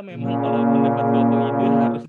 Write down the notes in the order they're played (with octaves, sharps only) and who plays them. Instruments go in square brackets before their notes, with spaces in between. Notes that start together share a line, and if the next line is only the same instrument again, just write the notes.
[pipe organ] A#2 C#3